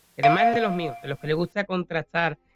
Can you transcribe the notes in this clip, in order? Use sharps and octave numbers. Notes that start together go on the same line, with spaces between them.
F5